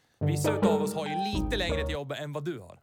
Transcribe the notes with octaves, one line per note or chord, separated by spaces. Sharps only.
G2 D3
D#4 G#4 A4 D5
G3 G#3 A4 A#4
G5
G#1 C#2 D#4
D2 A#4 C#5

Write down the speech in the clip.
Vissa utav oss har ju lite längre till jobbet än vad du har.